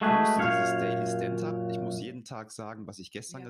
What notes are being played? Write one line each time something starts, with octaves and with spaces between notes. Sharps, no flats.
G#3 A3 F#4 G#4 B4
F#2 A#2 C#5 F5